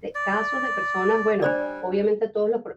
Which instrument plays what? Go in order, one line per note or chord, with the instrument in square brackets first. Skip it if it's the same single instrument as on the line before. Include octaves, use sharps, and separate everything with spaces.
[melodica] D5
[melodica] G3 [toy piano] D4 C5 D5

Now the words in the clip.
De casos de personas, bueno, obviamente todos los...